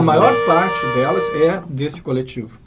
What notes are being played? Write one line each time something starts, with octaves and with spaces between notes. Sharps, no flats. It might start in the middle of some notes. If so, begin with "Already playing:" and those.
A#4 D5